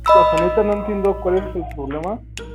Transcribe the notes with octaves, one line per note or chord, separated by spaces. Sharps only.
D#5 B5 E6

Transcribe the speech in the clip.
O sea, neta, no entiendo cuál es el problema